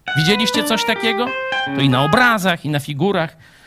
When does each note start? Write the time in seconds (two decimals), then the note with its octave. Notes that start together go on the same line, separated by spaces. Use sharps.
0.08 F#5
0.31 B4
0.54 D4
0.72 A#4
0.96 G4
1.27 C5
1.52 G5
1.67 C#3
1.92 G#4